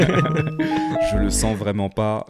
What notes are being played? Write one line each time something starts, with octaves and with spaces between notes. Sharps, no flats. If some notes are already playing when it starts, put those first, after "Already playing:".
D#6
D#3
E7
D#4
G#5
E5
G1
G1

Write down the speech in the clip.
je le sens vraiment pas.